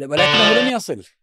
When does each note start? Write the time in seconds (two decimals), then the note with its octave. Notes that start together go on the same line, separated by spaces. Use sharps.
0.18 D3 D5
0.33 F3